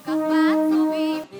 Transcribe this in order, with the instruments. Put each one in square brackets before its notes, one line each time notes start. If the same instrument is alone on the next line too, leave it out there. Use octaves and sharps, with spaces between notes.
[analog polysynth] D#4